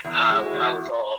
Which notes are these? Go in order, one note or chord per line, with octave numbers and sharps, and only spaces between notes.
E2 E4
G#3
E4 F#4
E2